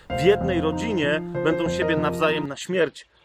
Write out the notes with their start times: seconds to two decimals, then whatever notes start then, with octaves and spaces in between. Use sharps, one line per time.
0.10 F1 C5 F5
0.41 F2
0.72 D#4
1.03 F3
1.35 F3 C5
1.50 C5
1.66 F2 C5
1.81 A#4 D#5
1.97 F3
2.29 D#4